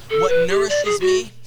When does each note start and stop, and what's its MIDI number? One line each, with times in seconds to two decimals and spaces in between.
0.10 0.27 69
0.29 0.44 71
0.50 0.64 67
0.69 0.84 74
0.85 0.95 68
1.01 1.17 66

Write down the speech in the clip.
What nourishes me